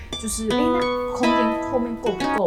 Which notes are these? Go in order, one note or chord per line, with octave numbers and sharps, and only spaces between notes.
D6
B3
C#6
E4 D#5 A5 B5
F#4
C#4 D#4